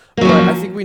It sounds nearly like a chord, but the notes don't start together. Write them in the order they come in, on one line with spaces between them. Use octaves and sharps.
A#3 F#3 C#4 F3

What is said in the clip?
but i think we